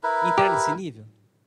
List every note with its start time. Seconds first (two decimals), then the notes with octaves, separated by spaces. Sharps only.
0.03 E4 A#4 B4
0.38 G4